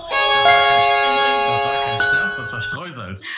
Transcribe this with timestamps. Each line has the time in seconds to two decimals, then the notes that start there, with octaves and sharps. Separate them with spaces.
0.11 G#4 C#5
0.45 F5 C7
2.00 F#6